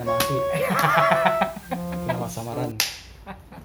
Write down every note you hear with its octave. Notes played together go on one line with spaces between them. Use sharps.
C#5
E5
F3
D3